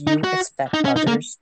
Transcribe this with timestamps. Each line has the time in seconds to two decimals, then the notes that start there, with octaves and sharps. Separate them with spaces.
0.07 D#4
0.24 F#4
0.74 D#4
0.85 C#4
0.96 D#4
1.07 A#3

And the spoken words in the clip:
you expect others